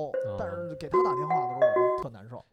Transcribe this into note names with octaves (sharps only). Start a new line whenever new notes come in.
C5
F#4
F#5
D#5
F#4